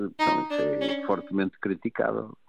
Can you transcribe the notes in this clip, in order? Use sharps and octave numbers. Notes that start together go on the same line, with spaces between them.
D#4
D4
C#4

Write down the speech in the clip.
então isso é fortemente criticável.